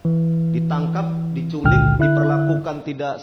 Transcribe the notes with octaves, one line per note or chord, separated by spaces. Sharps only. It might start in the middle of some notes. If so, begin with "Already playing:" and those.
E3
G#1 C#2 A#2 D3 G5 F6
D3 E4 E5 F#6